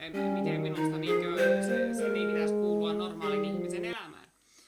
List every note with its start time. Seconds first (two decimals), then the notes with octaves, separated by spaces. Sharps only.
0.14 G3 C#4
0.44 D#3
0.75 D#3 D#4
1.06 F3 G#4
1.37 G3 C5
1.68 A#3 C5
1.99 G#3 A#4
3.22 G3 G#4
3.54 F3